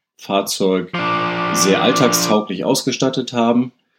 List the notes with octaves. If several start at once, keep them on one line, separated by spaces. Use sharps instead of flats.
F3 D4 D6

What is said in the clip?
Fahrzeug sehr alltagstauglich ausgestattet haben